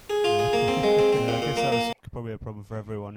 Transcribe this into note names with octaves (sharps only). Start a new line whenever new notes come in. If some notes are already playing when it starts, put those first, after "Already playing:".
G#4
F4
G#4
A#3
C4
G#3
C4
C4
A#2
A#2
A#3
A#3